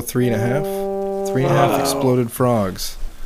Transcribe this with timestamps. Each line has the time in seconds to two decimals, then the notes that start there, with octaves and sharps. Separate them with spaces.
0.20 G3
1.40 F3
1.70 C#3